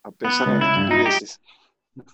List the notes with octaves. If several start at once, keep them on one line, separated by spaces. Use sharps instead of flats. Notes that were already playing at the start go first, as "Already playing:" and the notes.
B3
C#2
E4
G2
D#4
G4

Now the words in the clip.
pensar en estupideces.